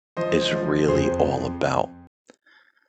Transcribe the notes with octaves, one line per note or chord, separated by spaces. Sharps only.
F3 C5 D#5
F3
F2 G#4 C5